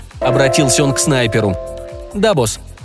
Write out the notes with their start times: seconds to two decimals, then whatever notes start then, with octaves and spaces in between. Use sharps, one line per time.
0.22 F4 C5 D5 E5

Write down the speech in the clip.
Обратился он к снайперу. «Да, босс»,